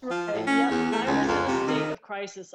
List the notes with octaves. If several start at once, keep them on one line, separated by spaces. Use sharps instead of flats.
F3
A2
C#4
E2
A3
C#2
F2
C3
D#3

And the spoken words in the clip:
That's right. Yep. I was in a state of crisis.